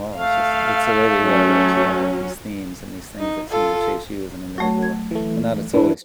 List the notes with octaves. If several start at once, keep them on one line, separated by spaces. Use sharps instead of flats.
A3 F5
F#3 C#4
D#4
F4 A4
F#3 A3 F#4 C#5
G#6
E3 A3
E3 D4 E4 B4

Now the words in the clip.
wild. It's just it's the way the ER works. You have like these themes and these things that seem to chase you as an individual, and that it's always